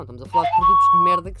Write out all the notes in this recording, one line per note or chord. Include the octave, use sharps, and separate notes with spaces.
A#5
F5
A5
C#6